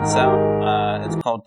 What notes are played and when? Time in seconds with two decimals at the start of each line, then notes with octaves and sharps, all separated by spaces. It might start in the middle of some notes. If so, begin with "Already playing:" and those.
Already playing: G#1 G#2 D#3 A#4
0.11 A#4
0.21 G4
0.29 G#4
1.05 E3